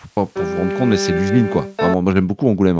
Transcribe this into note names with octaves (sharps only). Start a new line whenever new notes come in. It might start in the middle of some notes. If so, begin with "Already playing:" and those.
G3
A3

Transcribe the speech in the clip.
pour vous rendre compte, mais c'est l'usine, quoi. Vraiment, moi j'aime beaucoup Angoulême.